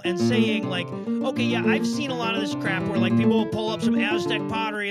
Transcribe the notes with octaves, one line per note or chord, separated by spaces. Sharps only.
F4
A#2
A3
D4
C3
C3
G3
A#3
D4
A#2
F3
A3
A#3
C3
E3
G3
D4
C3
E3
G3
A#2
A#2
A3
E4
F4
E3
A#3
D4
F4
D3
G3
D4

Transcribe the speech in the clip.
and saying like, okay, yeah, I've seen a lot of this crap where like people will pull up some Aztec pottery